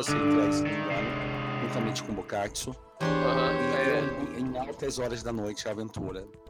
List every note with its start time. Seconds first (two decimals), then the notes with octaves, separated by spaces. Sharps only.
0.08 G2 D3
0.67 D#3
0.90 C3 G#3
3.01 E2 D4 G4 C5 C#5 C6